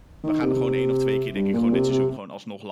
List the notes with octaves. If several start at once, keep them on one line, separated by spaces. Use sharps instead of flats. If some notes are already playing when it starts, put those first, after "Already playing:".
D#3
C3
G2
A#2
C3
C3